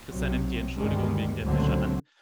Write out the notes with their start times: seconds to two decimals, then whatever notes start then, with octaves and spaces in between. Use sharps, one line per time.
0.11 B1 C3 F#3
0.77 D2 G2 D#3 G3 G#3
1.43 C#2 A#2 D3 F#3 A3 C4